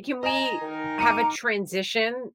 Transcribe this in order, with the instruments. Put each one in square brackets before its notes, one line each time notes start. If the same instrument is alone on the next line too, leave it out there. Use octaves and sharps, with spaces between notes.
[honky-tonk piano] D#5 G#5 [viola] A#5
[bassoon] D#3 [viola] D#4 A#4
[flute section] A#5 [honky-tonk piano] D6 C#7 D#7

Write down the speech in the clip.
Can we have a transition?